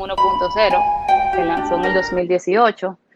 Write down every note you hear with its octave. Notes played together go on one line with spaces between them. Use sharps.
B5
G#5
G5
G4
D4
A#4